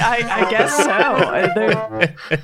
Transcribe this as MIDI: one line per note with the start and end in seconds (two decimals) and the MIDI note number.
0.15 0.27 58
0.35 0.50 54
0.55 0.68 49
0.69 0.86 62
0.86 0.97 74
0.98 1.07 81
1.10 1.21 60
1.27 1.39 47
1.40 1.52 77
1.57 1.65 54
1.69 1.86 57
1.87 2.01 45